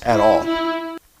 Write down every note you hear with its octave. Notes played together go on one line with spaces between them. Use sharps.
E4
E4